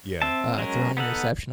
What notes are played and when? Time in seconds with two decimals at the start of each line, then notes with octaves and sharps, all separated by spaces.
0.22 C4 E5 A5
0.58 F#3 G#3 C#4 A#4
0.97 B3 D#4 A4 F#5